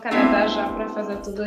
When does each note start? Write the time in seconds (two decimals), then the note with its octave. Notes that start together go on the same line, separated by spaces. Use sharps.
0.11 A3 B3 C4 D4 E4 G4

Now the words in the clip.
Canadá já para fazer toda